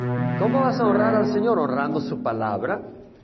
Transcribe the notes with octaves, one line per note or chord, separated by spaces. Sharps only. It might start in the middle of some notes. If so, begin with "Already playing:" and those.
Already playing: B2
C#3 E3 B3
D#2 A#2 D#3 G#3 B3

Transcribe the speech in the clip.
¿Cómo vas a honrar al Señor? Honrando su palabra.